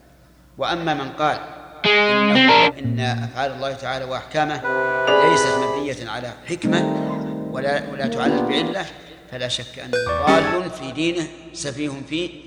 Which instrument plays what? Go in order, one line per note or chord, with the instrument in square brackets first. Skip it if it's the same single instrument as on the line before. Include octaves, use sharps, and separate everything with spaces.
[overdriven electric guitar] G#3
C4
D4 A#4
[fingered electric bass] A#2
[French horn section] C3 [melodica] B4
[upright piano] G#4 D5 F7 [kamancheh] B5
[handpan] D#3 G3 A3 C4 D#4
A#3
B3 D4 F4 G4 B4
[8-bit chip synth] B4 G6
[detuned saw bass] E2 [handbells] D5 C#6 D6
[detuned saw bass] G1 [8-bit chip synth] G3 C#4 G4 [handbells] G#4 A6 C#7
[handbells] A5 E6 G#6